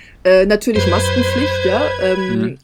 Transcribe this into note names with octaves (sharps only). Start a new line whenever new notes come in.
F#2 B4 C5 G#6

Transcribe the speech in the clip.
äh, natürlich Maskenpflicht, ja. Ähm, mhm.